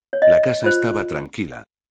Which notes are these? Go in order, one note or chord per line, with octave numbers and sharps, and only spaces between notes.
C#5
D#5
F4 C5